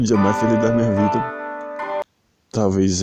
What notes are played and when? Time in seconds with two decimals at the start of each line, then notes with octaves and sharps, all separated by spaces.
0.14 G3 B3 D4 D6
0.96 A3 D4
1.79 G3 D4 C6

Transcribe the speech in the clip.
dia mais feliz da minha vida. Talvez